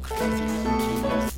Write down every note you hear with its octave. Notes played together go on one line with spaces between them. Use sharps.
A4
A3 B4
B2 A4
C#5
A3 B4